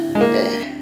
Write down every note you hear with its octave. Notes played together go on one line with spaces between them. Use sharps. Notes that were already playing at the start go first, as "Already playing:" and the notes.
G#3
A#3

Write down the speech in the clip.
eh,